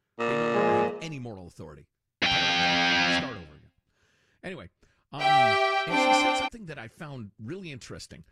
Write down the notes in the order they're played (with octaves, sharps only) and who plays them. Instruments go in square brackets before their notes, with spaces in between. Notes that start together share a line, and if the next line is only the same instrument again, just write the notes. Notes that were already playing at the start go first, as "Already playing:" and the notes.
[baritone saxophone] A#2
[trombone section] F3 G#3 G#4
[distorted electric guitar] F2 G5
[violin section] G4 E5 G5
C4 D4 C5 G5